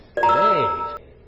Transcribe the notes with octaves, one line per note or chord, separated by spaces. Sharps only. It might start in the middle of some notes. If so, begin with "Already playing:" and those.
D5
A#5
E6